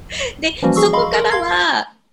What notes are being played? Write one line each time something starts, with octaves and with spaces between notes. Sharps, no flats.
E3 F3 G3 A#3 C#4 F#4
G#4 C#6 E6
D#5 F5 B5 C6
A#4
F5 C6 G#6 C7